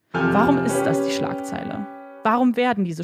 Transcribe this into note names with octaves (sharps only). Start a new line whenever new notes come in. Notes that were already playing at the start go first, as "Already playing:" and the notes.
F2 C3 A4 G#5 F6 G6
C#4 G4 B4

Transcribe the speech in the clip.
Warum ist das die Schlagzeile? Warum werden diese